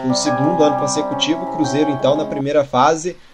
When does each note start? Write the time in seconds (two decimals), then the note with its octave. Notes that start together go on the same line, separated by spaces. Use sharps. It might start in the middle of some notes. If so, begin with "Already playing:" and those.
Already playing: C3
0.10 G3
0.26 G3 G#5
0.44 C3
0.60 G3
0.78 G3
0.95 C3
1.12 C#4
1.30 E4
1.47 C3
1.64 C#4 G5
1.82 C#4
1.99 G#3
2.15 G#3